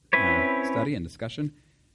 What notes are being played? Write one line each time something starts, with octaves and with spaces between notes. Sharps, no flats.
C4 C#4 E4 B4 C#5